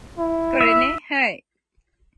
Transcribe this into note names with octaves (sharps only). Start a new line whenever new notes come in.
E4
E5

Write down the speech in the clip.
これね、はい。